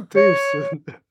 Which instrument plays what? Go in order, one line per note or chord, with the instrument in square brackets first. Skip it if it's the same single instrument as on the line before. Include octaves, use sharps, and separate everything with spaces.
[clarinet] C#5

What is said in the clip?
то и все.